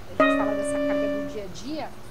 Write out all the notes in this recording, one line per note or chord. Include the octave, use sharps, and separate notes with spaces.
C#4 D5 D#5